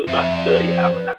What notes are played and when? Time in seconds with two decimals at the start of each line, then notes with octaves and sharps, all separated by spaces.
0.07 F2 E5
0.36 D5
0.65 D5
0.70 C5
0.93 B4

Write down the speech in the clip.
it was about the study island. I